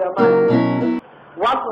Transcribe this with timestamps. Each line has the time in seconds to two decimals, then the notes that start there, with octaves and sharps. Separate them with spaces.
0.18 C#3 F#3 A#3 D#4
0.48 B2 F#3 C#4 E4
0.81 F#3 B3 E4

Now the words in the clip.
ya mali watu